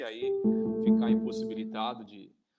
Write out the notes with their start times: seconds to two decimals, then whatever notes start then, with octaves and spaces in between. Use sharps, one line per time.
0.22 G4
0.44 A3
0.65 A3
0.87 A3
1.08 A3